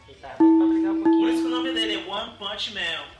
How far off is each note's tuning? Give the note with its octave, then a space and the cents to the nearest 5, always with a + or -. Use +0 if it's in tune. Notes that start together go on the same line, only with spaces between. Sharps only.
E4 -25
E4 -5